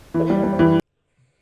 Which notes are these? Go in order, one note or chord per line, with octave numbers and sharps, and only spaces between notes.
E3
G3
G3
E3